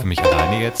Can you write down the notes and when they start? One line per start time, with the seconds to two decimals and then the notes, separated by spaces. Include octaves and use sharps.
0.18 F#4
0.25 C5
0.32 F4
0.39 F#4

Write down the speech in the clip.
für mich alleine jetzt.